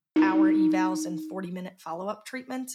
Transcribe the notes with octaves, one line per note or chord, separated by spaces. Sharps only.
D#4